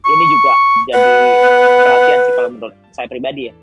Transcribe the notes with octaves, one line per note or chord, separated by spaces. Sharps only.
C#6
B4 F#5